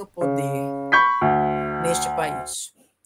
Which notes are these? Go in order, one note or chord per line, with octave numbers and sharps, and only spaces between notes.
C#3
B5 C#6 G6 B6
D2